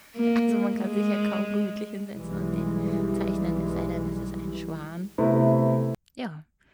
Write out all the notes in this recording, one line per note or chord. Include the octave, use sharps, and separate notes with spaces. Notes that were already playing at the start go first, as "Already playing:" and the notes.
A#3
G#3
B1 E3 G3 G#3
C3 A3 B3 E4